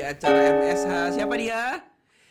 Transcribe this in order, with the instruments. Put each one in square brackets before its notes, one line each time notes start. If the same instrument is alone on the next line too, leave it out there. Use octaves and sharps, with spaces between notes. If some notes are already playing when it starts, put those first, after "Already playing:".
[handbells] C#4 G#4 D5 F#5 A5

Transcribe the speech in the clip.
acara MSH? Siapa dia?